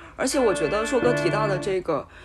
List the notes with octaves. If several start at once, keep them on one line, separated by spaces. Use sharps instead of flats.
A3 D4
D3 E4 F4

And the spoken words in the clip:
而且我觉得硕哥提到的这个